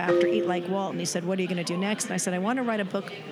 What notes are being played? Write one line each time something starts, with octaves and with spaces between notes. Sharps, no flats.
F4 C5